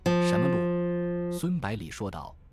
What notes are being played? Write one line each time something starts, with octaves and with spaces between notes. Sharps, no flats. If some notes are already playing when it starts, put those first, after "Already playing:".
F3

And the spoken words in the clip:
：“什么路？”孙百里说道